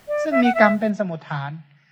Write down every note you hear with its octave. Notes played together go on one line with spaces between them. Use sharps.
D5
E5
F#5
E5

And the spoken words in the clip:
ซึ่งมีกรรมเป็นสมุทฐาน